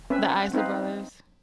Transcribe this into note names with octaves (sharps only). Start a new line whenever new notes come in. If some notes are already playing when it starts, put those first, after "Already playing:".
C4 C#4 B4 E5
F#5
C4 D#4 B4 F5